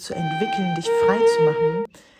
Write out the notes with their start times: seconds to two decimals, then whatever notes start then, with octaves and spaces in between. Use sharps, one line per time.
0.14 G5
0.86 A#4